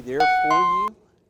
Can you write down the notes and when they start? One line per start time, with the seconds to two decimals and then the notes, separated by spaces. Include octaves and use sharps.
0.20 F#5
0.51 C6